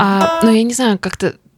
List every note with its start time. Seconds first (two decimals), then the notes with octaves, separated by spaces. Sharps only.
0.21 E4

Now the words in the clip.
а, ну, я не знаю, как-то